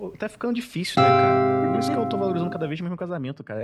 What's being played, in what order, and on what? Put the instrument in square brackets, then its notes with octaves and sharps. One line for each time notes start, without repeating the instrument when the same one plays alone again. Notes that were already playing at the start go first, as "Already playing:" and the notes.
[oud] G#2 C3 [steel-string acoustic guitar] G4 [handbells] F5 E6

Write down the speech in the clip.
tá ficando difícil, né, cara? Por isso que eu tô valorizando cada vez mais meu casamento, cara.